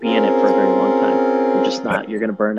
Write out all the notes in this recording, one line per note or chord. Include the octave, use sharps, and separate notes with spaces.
C4 C#4 F4 G#4 A#4